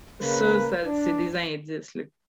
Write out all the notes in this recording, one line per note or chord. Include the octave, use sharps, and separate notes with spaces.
C#3 A#3 A#4 B4
D4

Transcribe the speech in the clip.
ça, c'est des indices